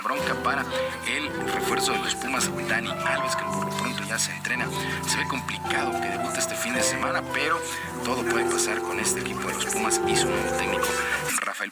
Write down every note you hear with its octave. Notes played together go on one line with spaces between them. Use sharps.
C5
E2 C3 G3 B3 B4
C5
C2 C3 E3 A3 B4
G4
G4
G4
G2 D3 F3 C4 D5
D5
E5
B5
C6
B5
G2 D3 G3
F2 D3 G3 C4 B5
B5
A5
A2 F3 B3 G5
F5
G5
F5
E5
E2 C3 E3 C5
C5
B4
E2 B2 B3
F4
G4
A4
C2 B2 G3 C4
A4
G4
G4
F4
D2 D3 F3 B3 G4
A4
C5
B4
C5
B4
C5
B4
D3 B4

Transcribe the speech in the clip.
bronca para el refuerzo de los Pumas, Dani Alves, que por lo pronto ya se entrena. Se ve complicado que debute este fin de semana, pero todo puede pasar con este equipo de los Pumas y su nuevo técnico, Rafael